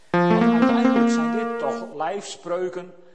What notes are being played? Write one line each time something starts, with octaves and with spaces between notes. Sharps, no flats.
F3
A3
A#3
C4
A#3
C4
A#3